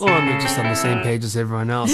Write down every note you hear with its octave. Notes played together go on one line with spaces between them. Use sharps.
C#3 A4
C#3
C4
E4
F#3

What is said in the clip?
Or on the, just on the same page as everyone else.